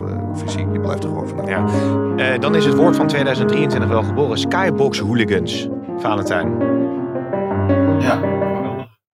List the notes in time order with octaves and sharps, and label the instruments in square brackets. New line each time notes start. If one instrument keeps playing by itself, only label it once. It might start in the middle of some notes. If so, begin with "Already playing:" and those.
Already playing: [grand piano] G2 D#3
A#3
D#3
G2
G#3
G3
D#3
C4
G3
G#2
C#4
G#3
F3
C4
G#3
C#3
D#4
D#3
C3
G#3
F3
G2
C4
F3
C#3
A#3
G#3
F3
C4
G#3
A#2
C#4
C4
F3
D#4
G3
A#2
C#4
F3
C3
C4
G3
G2
C#4
D#3
C3
G3
G3
C3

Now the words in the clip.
eh, of fysiek. Je blijft er gewoon vanaf. Ja. Eh, dan is het woord van 2023 wel geboren. Skybox hooligans. Valentijn. Ja, geweldig.